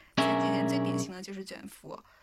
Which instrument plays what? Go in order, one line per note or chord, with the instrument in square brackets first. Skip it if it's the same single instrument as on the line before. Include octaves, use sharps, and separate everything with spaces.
[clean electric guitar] B1 C#4 D4 G#4 A#4 E5